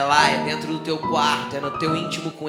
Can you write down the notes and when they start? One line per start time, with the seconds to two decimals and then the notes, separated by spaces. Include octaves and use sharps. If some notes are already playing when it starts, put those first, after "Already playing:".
0.12 A5
0.18 D#3 G3 A#3 A#5
1.03 A#2 F#3 B3 B5
1.63 D6
1.74 D#6
1.87 D#3 G#3 C#4 E4 E6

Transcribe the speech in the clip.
lá, é dentro do teu quarto, é no teu íntimo com